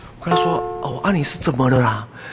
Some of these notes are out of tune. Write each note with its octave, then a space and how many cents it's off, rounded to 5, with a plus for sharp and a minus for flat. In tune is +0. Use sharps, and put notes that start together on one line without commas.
F4 +45 A4 +0